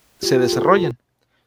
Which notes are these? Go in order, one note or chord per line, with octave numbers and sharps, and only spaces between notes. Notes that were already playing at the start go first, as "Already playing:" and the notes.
F4 G4
A4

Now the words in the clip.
se desarrollan.